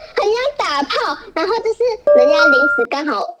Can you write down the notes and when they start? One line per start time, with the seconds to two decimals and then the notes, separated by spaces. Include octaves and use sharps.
2.07 D5
2.39 F6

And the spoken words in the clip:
很想打炮，然后就是人家临时刚好。